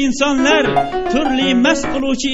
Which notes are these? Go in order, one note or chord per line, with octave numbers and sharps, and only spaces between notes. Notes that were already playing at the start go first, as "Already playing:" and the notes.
E4
G#4
C#3
F5
F#4
F4
G5
F#3
C#4
G#1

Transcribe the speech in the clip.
insonlar turli mast qiluvchi